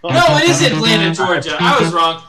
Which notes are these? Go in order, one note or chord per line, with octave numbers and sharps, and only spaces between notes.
C3
D3
C#3
D3
D#3
E3
F3
E3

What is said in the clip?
on No, it is? Atlanta, Georgia. I was wrong.